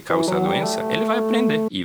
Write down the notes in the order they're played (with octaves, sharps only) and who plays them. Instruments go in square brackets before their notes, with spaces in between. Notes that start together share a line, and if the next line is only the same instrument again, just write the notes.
[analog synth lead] E3
F#3
G3
A3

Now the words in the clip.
causa a doença, ele vai aprender e